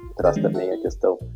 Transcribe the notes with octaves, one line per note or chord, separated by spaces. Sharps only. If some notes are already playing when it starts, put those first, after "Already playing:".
D3 G#4 B4 G5 D#6 A6
D#3 F3 G#3 C#4 D4
F#4 A4 A#4 E5 F#5
E4